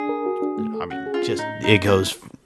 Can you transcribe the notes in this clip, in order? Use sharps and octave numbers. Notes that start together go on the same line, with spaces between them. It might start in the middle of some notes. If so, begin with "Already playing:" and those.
Already playing: D4 G#4
A#4
F#4
D4
A3
A4
C#4 F#4
G#4
F4
C#4
A2 D#4
A2
D#4
A#3
A#3 E4